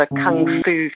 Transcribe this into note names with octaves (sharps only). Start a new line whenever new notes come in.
C#3
E3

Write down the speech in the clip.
a kung fu